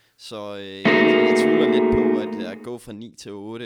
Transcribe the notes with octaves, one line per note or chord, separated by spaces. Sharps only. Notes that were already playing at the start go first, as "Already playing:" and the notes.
A3 A#3 D#4 F#4 G#4 A#4